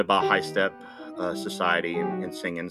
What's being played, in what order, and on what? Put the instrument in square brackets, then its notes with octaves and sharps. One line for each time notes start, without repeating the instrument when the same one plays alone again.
[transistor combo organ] D#3 [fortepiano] G4
[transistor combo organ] B3
B3
B3
B3
D#4
E4
G3
G3
C4
C4
[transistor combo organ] F#3 [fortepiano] G#4
[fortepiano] G4
[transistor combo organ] D#4 [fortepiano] F#4
[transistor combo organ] D#4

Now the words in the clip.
about high step uh, society and, and singing